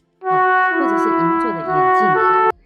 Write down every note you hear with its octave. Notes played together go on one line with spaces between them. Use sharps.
F#4
E4
F#4
A4